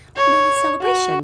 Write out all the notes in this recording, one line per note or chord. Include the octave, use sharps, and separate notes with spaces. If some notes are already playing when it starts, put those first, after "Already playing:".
C#5
F#4